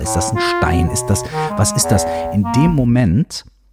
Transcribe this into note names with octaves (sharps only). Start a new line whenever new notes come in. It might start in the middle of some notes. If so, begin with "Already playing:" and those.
A2
F4
F#4
B2
D#3
G#3
E2
A#3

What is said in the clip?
Ist das ein Stein? Ist das, was ist das? In dem Moment